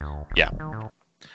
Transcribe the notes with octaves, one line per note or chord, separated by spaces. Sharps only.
D2
D#1
D#3
A2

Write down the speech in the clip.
yeah,